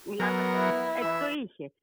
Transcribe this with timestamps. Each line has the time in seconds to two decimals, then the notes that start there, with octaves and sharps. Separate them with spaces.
0.20 F#3 B3 A#4
0.56 E4
1.02 E3 E5